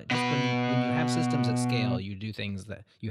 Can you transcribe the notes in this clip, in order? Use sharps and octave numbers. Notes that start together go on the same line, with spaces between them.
B2 B4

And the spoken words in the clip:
Uh, just when you when you have systems at scale, you do things that you